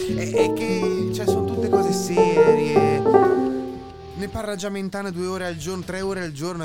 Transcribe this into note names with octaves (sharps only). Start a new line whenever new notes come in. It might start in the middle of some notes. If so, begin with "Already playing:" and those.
Already playing: F#4
A2
A#4
D#4 A4
F#3
F#4
A2
F#2 G4
A#3
G4
F#3
F#3 A4
A#4
A#3 A4
A2 G4
C4 A4
G4
F#4
G4
C4